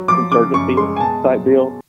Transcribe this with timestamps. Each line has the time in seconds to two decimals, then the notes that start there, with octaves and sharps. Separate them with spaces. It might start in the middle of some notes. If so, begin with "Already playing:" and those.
Already playing: F#3
0.08 F3 D6
0.31 C#3 D6
0.54 F#2 C#6
0.77 G#3 C6
0.96 G#5
1.00 B2 A5
1.24 F#3
1.47 B2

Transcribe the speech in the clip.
insurgency type deal.